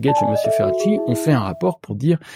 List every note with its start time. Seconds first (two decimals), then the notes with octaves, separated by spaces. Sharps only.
0.08 D5 A5
0.18 G#5
0.27 D5
0.35 D#5
0.44 A4 E5
0.63 F#4
0.80 G#4
0.98 E4
1.15 E4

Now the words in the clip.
Gage et M. Ferracci, ont fait un rapport pour dire